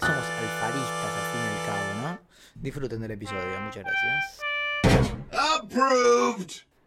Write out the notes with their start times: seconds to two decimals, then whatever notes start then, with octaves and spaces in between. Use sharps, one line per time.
0.02 E3 F4 A4 D5 F#6 A6
3.27 C4
3.86 G5
4.41 D5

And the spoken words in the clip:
Somos alfaristas al fin y al cabo, ¿no? Disfruten del episodio, muchas gracias. Approved!